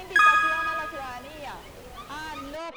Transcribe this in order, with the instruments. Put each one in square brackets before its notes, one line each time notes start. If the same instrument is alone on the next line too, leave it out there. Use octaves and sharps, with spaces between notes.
[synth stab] D#6 G#6